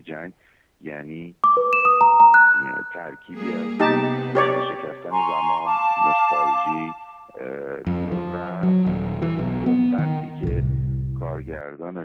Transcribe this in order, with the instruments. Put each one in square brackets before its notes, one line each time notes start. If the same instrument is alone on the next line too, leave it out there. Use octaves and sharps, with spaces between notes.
[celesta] D6
B4
E7
D#6
A#5
A#5
F#6
[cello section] G3 A#3 G#4
[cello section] C3 B3 [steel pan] D#4 G4 A5
[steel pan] G4 C#5 D5
[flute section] G#5 A#5 C6 C#6
F5 A5 D6
[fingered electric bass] F2
F3
F#3
D#1
E3
B1
B3
D#3
[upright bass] C2 A2